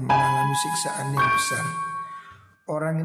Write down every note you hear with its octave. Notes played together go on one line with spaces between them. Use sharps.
G#5 B5
C#6 G6 D7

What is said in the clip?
mengalami siksaan yang besar. Orang